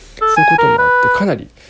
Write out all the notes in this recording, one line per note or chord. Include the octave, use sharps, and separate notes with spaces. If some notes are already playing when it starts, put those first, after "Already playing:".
A4
G#5
A#4
B4